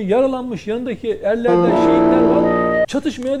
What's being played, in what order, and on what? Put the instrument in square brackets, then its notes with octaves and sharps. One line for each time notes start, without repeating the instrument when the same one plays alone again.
[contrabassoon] F3
[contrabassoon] A#1 [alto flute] E4
[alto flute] D#5